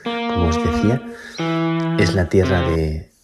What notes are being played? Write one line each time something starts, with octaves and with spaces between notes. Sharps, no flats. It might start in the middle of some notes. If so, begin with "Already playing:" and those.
A#3
E3
C3